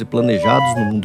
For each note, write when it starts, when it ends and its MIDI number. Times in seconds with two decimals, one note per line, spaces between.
0.13 0.53 74
0.44 0.69 83
0.58 0.72 77
0.75 0.84 73
0.75 0.88 80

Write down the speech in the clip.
e planejados no mundo